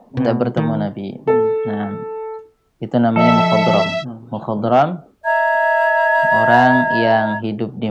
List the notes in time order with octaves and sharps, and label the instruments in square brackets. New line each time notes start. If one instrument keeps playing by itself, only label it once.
[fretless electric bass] B2
D#3
[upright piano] A4
[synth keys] F3 D#5 [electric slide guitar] A4 [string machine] E5
[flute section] D#5 E5 A#5 G#6